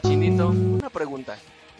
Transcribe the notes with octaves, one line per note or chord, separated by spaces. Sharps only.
G#2 F#4
F#3
G#2